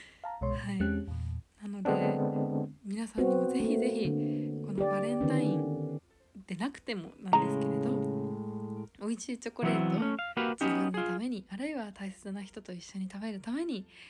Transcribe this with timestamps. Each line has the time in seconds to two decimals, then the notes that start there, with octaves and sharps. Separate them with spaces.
0.24 F5 A5 A#5
0.41 C2 B2 G#3 C#5 C6
0.56 A#2
0.80 E2 G#3 C4 C#4 G4 F#6
1.08 E2 A#2
1.85 D3 G#3 B3 C4 D4
3.18 B3 C4 F#4
3.60 A3 A#3
4.05 D3
4.78 G4 D5
5.21 D3 D#3 B3 C#4
7.33 A2 C#3 G#3 A#5
9.62 E3 F#3 A3 B3 C4 E4
9.98 A3 A#3 C#4
10.19 F5
10.37 A#3 F#4 G4 B4 F5
10.61 B3 C#4 D#4 G4
10.94 F4 G#4